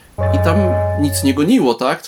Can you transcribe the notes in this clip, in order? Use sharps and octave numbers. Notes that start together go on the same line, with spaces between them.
F#2 G#3 C#5 A6